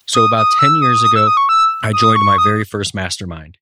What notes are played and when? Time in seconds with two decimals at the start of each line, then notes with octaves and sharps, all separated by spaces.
0.14 D#6
0.37 D#6
0.59 E6
0.82 D#6
1.04 D#6
1.16 E6
1.27 D#6
1.37 C#6
1.49 E6
1.93 D#6
2.16 C#6
2.38 D#6